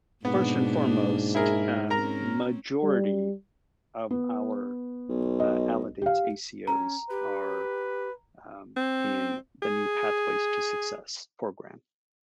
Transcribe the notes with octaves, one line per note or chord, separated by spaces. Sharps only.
G#2 B2 A#3 B3 D4
E4 G#4 A#4
C4 C#4 A#4 A#5
G3
B3
B1
D#5
G4 F5
C#4 A#5
G4 B4
C4
G#4